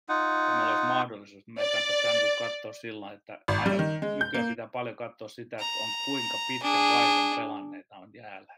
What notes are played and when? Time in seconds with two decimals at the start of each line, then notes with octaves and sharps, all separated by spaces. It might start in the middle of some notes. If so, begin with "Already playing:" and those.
0.09 D#4 F4 F#5
1.60 D5
3.48 G#1
3.66 G3
3.79 D#3
4.02 G#3
4.21 G6
4.34 A#3
5.60 A#5
6.62 D4 G#4